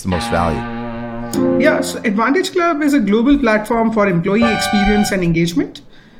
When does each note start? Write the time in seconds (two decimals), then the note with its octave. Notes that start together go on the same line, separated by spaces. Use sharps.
0.12 A#2
1.34 F2 F3 C4
4.42 C2 F#2 G3 D5 F#5 G5